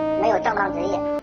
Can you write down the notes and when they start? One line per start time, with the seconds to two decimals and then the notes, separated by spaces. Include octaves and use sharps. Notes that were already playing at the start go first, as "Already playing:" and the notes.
Already playing: D#4
0.60 D4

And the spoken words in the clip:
没有正当职业，